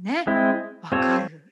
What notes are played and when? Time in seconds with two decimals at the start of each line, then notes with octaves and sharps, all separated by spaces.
0.27 G#3 C4 E4
0.92 G3 C4 F4 A4 C#5